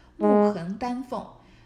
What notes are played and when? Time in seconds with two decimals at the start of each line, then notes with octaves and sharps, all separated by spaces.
0.22 G#3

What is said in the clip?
目横丹凤，